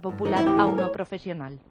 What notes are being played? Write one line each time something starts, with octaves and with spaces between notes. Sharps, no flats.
G2
E3 D#4
E3 E4
G4
D#2 G#4
A#4
C#5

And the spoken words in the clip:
popular a uno profesional?